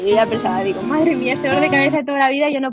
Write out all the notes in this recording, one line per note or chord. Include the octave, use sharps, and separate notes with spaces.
D#2 A#4
D3
G#4
D#2
G4
D3
D#2 F4
D3
D#2
D3
E3 F#4
C#3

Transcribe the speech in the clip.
Yo ya pensaba, digo, madre mía, este dolor de cabeza toda la vida yo no